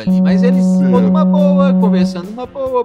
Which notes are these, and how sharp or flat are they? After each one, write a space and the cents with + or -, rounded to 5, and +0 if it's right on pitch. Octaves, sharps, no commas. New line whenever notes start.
F#3 +0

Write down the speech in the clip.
ali, mas ele. Numa boa, conversando numa boa,